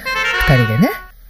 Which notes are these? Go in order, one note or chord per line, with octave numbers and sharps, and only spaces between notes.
C5
A4
A#4
F#4